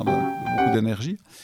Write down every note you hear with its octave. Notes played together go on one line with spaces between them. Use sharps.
C#3 F#3 C#4 G4 G5
G5
C#4 G4 F#5